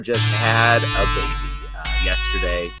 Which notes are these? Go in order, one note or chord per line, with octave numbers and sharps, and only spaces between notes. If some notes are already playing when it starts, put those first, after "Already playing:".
A2 D3
F#1
G#1 F#4